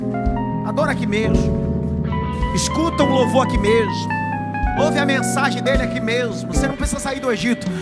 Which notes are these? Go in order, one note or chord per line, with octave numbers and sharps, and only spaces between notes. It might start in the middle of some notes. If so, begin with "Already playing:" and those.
Already playing: B2 G#3 C4
F5
A#5
D#2 C#3 F#3 A3
B5
B5
C6
C6
G#2 E3 G3 B3 B5
A5
B5
B5
A#5
A5
G#5
G#5
F#5
B2 F#3 A#3 G5
F#5
F#5
F#5
E5
D3 G3 C4